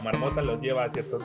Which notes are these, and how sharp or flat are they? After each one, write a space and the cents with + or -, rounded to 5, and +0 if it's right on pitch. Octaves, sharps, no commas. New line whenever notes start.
D3 +45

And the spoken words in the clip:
marmota los lleva a ciertos